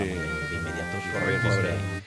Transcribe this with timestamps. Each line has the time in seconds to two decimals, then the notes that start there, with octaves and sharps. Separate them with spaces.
0.16 D#3 A#4
0.29 F3
0.41 D3
0.54 G2
0.65 F2 G4
1.12 D3 F4
1.24 C3
1.37 A#2
1.50 A2
1.63 G2 D#4